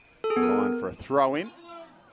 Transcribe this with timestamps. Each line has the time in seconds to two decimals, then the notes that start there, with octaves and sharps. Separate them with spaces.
0.24 A4
0.30 G#4
0.36 B3
0.43 A#4